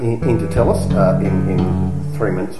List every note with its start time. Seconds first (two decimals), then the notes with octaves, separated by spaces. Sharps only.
0.22 F#2 E3
0.56 F#1
0.90 F#2 D3
1.24 C#3
1.58 F#2